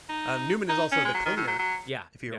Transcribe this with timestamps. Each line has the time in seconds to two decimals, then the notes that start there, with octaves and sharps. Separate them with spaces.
0.09 D#4
0.69 D#4
0.92 C#4
1.05 G#3
1.14 F#3
1.26 D#3
1.37 A2
1.47 F#3
1.59 F#3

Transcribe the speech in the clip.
Um, Newman is also the cleaner. Yeah, If you yes.